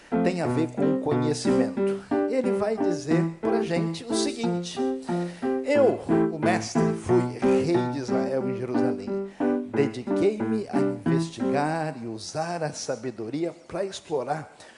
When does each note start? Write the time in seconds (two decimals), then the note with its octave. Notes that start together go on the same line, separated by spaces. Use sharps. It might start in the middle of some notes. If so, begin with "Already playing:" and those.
0.12 F3 A3 C4 F4
0.45 B2
0.77 G3 C4
1.11 B2
1.45 G3 C4
1.77 G3
2.11 D4 G4
2.44 G3
2.78 D4 G4
3.11 E3
3.43 A3 E4 G4
3.76 E3
4.09 A3 E4 G4
4.43 F3
4.76 C4 G4
5.09 F3
5.42 C4 G4
5.75 A2
6.09 E3 A3 E4 G4
6.42 A2
6.75 E3 A3 E4 G4
7.09 B2
7.42 G3 C4 G4
7.74 B2
8.08 G3 C4 G4
8.40 G3
8.74 B3 D4 G4
9.07 G3
9.40 B3 D4 G4
9.73 A2
10.07 G3 D4
10.40 A2
10.73 G3 D4
11.06 E3
11.40 G3 C4